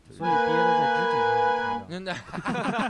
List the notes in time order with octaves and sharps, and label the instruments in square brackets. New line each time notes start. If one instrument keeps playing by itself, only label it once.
[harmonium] A#3 B4 G#5